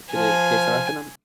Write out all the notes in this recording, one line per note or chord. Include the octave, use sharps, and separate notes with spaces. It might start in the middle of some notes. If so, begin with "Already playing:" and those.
F3 G#5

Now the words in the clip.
fyrir keisarættina